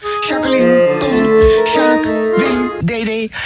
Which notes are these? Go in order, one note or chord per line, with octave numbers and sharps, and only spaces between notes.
G#4
D#4
C5
F3
D3
A3
A#4
D#4
A3
F4
G#4